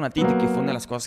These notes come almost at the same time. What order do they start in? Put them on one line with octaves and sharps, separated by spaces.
B3 F#3 A#3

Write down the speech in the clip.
la Titi, que fue una de las cosas